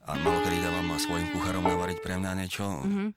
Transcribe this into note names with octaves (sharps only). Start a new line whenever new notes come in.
C#4
D4 G#4
A4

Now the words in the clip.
A malo kedy dávam svojim kucharom navariť pre mňa niečo, uh-huh.